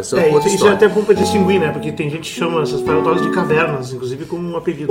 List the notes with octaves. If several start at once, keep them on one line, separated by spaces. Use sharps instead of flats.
G5 A5
D2
F#2 A3 C4 G#5
A3
B3 F#4
C#4 D#4 A4
A3 D6 A6
B3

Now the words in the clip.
Essa é, é isso, isso é até bom para distinguir, né? Porque tem gente que chama essas paleotórias de cavernas, inclusive como um apelido.